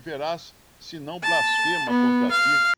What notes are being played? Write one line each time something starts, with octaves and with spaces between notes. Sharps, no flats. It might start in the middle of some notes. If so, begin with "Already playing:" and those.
A5
B3
F5